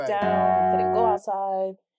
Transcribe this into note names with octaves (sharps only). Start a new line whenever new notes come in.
F#2 F#3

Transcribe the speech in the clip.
lockdown. We couldn't go outside.